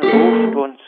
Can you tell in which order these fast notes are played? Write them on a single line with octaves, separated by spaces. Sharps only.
G4 A4 A#3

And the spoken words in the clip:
ruft uns